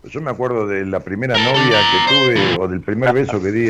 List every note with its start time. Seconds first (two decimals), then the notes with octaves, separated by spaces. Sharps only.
1.35 A#4 A5
1.54 A4 D5
1.71 D5 A#5
2.07 C5
2.36 A#2 E3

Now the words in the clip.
Yo me acuerdo de la primera novia que tuve o del primer beso que di